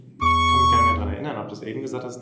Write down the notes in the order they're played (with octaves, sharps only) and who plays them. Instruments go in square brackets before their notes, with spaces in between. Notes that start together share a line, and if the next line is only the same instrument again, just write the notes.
[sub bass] E2 [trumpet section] C#6